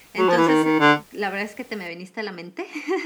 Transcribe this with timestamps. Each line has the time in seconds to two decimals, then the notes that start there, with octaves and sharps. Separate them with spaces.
0.18 F#3
0.28 F3
0.37 E3
0.47 D#3
0.64 D#3
0.80 D3